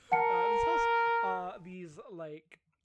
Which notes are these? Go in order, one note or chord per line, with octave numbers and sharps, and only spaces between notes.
A#4 F#5 A5 C#7